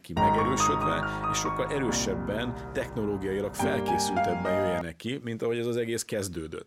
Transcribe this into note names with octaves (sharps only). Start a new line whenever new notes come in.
G#1 G#2 D#3 A#5
C#6
D#6
D#6
F6
D#6
C#6
C2 A#2 G3
G2 G3 A#3 G5
G#5
F5
D#5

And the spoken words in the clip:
ki megerősödve, és sokkal erősebben, technológiailag felkészültebben jöjjenek ki, mint ahogy ez az egész kezdődött.